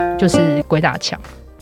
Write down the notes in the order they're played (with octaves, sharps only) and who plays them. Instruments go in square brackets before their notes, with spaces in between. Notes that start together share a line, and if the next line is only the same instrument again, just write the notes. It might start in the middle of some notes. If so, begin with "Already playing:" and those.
Already playing: [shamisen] F3
[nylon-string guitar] D4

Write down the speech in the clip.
就是鬼打墙。